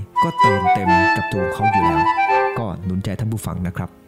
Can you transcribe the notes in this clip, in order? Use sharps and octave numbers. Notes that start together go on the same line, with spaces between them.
B5
G4 C5 B5
F#5
E4 A5
G4 C5
G5
A5
E4 B5
A5
B5
G5
G4 C5 A5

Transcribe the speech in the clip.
ก็เติมเต็มกับตัวของเขาอยู่แล้วก็หนุนใจท่านผู้ฟังนะครับ